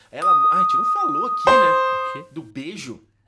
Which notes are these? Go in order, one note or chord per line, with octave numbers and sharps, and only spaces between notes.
D#6
C5